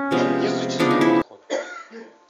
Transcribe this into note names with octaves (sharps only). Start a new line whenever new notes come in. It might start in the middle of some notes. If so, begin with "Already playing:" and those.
Already playing: C#4
C3 F3 G#3 B3
C#3 F3 G#3 B3 D4
D#4
E4